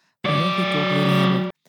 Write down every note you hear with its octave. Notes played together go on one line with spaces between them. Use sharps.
F#3 D5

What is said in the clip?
voor Monkey Talk willen hebben?